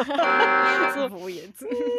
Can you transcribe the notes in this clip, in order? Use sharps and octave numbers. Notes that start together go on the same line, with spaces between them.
D#2 F#3 C4